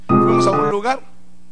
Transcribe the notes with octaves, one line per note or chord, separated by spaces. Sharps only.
C3 F3 G#3 D#6
D6
D3 D#6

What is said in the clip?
Fuimos a un lugar